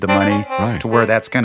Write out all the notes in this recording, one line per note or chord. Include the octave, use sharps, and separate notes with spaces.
C4 D4
D4
C#4
C4
A3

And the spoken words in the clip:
the money Right. to where that's going